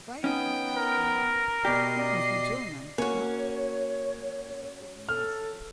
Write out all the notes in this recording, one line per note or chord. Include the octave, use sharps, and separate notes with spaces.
B3 C#4 D#4 G5
A#4
B2 G4 D5 D#5 C7
D5
A#3 C#4 F#4 C#5
A4 F6